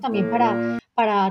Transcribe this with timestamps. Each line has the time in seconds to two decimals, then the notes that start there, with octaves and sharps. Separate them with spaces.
0.11 A2 A#3
0.39 A#2